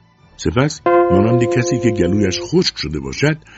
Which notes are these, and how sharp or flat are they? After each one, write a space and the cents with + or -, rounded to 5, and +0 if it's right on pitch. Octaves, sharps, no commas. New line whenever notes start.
F4 +0 C5 -25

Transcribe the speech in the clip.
سپس مانند کسی که گلویش خشک شده باشد